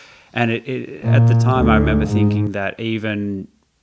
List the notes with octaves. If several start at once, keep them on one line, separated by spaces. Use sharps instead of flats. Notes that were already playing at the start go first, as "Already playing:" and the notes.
A#2
D2
G#2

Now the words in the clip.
and it, it at the time I remember thinking that even